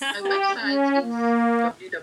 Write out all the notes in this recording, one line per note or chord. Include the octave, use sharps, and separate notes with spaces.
G4
C#4
A#3